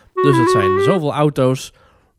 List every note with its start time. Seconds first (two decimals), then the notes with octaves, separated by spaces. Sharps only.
0.17 F#4
0.33 E4
0.47 F#4
0.62 F#4
0.78 G4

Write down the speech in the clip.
Dus dat zijn zoveel auto's.